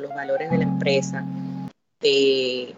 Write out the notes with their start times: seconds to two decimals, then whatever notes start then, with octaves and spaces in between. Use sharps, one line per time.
0.10 F5
0.23 F#5
0.37 G5
0.50 C#3 F#3 A3 C4 G#5